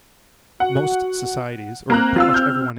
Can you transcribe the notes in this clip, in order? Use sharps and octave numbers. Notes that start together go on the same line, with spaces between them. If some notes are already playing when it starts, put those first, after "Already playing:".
F#4 F#5
A#3 C4 A#5 F#6
F4 F5 E6
F6 G6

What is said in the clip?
most societies, or pretty much everyone